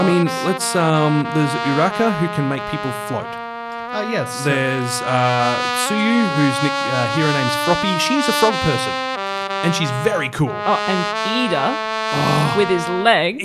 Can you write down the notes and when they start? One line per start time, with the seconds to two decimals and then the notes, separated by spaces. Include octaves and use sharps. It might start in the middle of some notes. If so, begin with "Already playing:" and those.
Already playing: C#4
0.25 C4
0.59 A#3
0.92 A#3
1.24 A#3
1.90 G#3
2.57 G#3
3.23 A#3
3.88 B3
5.86 C#4
7.18 D4
7.84 D#4
8.17 D4
8.50 C4
9.16 G3
9.49 G3
9.81 G#3
10.47 G#3
11.13 A3
12.45 A#3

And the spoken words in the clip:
I mean, let's. Um, there's Uraka who can make people float. Uh, yes. There's uh, Tsuyu, whose nick, uh, hero name's Froppy. She's a frog person, and she's very cool. Oh, and Iida with his legs.